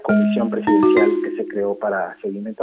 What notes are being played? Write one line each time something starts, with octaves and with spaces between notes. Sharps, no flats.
G#3
D#4
F#4
F4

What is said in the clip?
comisión presidencial que se creó para seguimiento